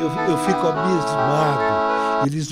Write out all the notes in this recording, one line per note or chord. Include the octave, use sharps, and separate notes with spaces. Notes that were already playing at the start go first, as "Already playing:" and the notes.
Already playing: B3 E4
A4
G4
A3 C#4 E4 F#4
G4
A4
B4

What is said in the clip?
Eu, eu fico abismado. Eles